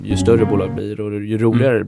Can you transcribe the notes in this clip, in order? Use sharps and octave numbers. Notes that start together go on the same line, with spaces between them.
F#2 C#4
C#3 A#3